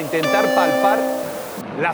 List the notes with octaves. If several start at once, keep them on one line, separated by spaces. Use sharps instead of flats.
C4 D5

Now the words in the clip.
intentar palpar la